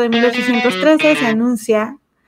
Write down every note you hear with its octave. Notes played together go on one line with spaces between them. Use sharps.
A#3
B3
B3
F#3
D#3
D3